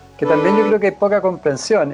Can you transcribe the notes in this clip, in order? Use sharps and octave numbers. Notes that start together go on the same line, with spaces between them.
D4 A4 B4